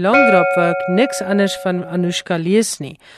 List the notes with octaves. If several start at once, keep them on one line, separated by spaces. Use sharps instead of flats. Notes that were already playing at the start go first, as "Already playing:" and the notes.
C#5 F#5 F6 C#7 D#7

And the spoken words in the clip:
langdrap wou ek niks anders van Anushka lees nie,